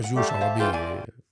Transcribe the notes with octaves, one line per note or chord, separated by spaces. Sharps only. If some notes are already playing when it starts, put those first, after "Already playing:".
F#5
G3 A3 G4
E5 A5
C5 F5
E3 F4 G#4 C5 D5 G5
D5 G#5